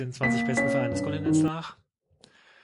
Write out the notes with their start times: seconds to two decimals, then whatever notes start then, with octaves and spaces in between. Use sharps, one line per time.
0.23 A#3 B6
0.57 C#4 B6
0.91 G2
1.26 D#3